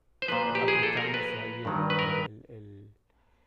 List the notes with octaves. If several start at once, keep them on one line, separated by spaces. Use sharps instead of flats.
C5
A#2 F3 B4
G4
G#4
A4
A#4
B4
G2 D#3 F#3
B4
A#4